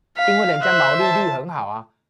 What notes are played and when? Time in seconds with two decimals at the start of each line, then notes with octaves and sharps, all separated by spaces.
0.18 F5 B6
0.62 C5 E5 F#6
1.01 A5